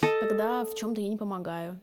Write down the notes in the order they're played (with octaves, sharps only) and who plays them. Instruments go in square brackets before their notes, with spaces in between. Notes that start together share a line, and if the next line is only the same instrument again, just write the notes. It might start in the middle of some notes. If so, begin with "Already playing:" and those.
[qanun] A4 D#5